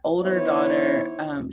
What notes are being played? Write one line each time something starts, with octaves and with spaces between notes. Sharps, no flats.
E3 B3 D#4 E4 C5 C#5